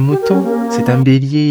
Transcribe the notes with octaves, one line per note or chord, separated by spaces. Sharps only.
G4
A#4
C#4
A#3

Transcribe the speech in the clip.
mouton, c'est un bélier,